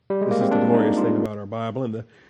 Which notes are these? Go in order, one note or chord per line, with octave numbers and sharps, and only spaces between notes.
G3
G#3
A#3
C4
D4
D#4
F4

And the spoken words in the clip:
This is the glorious thing about our Bible and the,